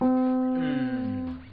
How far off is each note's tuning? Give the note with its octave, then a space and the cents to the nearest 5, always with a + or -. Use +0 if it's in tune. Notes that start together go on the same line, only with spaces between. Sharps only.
C4 -35